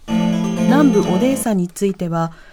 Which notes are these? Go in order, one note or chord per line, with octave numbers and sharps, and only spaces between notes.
A2 F3 A3 D4
D4
E4
G4
A2 F3 A3 C5
A#4
G4
A4
G2 E3 A3 D4
C4